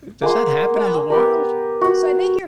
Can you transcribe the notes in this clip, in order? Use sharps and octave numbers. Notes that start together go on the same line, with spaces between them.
A#3 G#4 F#5 C6
B3 G4 A#4
F#4